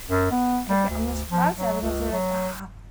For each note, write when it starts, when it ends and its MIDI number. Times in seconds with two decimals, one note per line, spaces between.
0.10 0.27 42
0.31 0.60 59
0.69 0.86 55
0.90 1.23 38
1.30 1.48 53
1.56 1.78 54
1.81 2.11 37
2.12 2.50 54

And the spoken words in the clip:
Ik, mijn spruiten heb ik natuurlijk. Ah,